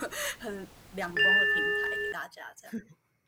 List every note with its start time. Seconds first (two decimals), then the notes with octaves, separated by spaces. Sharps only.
1.17 G#4 A6 F7